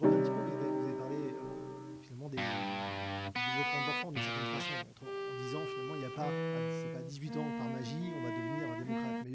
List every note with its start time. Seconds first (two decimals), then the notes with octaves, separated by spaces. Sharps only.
0.03 C3 D#3 G3 C#4 D#4
2.38 G2
3.36 B3
4.17 A#2
4.59 F3
5.03 G4
6.19 E3
7.28 A#3
8.04 E4
8.86 A#3